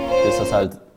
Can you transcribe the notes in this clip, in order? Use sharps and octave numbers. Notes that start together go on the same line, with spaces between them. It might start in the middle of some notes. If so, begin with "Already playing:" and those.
Already playing: A#3 C#4 F4
C5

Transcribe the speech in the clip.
ist das halt